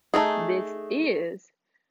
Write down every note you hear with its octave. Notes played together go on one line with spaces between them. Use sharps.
A3 D#4 G#4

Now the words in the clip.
this is